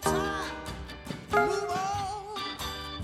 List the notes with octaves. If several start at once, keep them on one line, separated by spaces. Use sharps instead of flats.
D#2 D#4 G4
G#4 F5